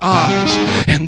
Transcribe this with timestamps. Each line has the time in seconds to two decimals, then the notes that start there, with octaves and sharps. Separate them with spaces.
0.13 B2 G5
0.28 G3
0.46 D#4 G#4
0.67 G2 A#3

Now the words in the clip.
eyes. And